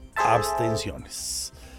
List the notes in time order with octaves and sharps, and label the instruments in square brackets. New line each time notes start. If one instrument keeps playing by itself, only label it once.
[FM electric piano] G#4 A4 C5 E5 A5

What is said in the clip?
abstenciones.